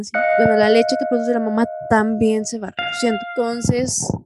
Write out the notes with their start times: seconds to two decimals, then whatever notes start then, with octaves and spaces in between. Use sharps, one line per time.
0.14 D#5 F5 F#6 C#7
2.79 F5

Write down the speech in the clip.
bueno, la leche que produce la mamá también se va reduciendo. Entonces,